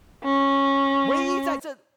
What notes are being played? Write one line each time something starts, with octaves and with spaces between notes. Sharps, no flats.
C#4